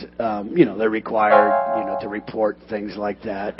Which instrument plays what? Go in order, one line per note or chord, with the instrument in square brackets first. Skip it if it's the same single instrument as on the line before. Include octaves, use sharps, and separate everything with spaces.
[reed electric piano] C#5 E5 F5 G5 G#5 C6